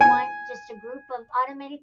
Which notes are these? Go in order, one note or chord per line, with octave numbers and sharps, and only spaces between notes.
G#5